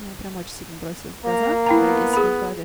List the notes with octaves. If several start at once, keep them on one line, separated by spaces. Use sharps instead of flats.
A#3 A#5
B3 E4 G5 A#5
G#4 B5